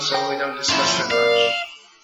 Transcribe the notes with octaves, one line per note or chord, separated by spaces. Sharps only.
A#4 C5 G5
F#2 A#2 E4 F4 A5
A#4 D5 F5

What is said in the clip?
so we don't discuss that much.